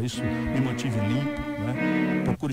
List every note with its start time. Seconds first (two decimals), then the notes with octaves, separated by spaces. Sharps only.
0.13 B2 A#3 B3 D#4
0.54 B3
0.94 D4
1.74 D3 F#3 A#3 B3 D#4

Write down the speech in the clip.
isso, me mantive limpo, né? Procuro